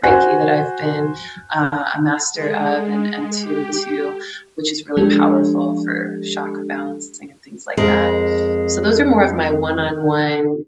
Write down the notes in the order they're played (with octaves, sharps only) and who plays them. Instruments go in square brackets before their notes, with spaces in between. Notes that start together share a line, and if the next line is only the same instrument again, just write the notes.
[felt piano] F#4 C5 F#6 [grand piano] G#5
[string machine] G#3
G4
[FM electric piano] F3 G#3 D4 G4 A4
[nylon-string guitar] F2 G#3 A#4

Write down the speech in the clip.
Reiki that I've been uh, a master of and, and attuned to, which is really powerful for chakra balancing and things like that. So those are more of my one-on-one,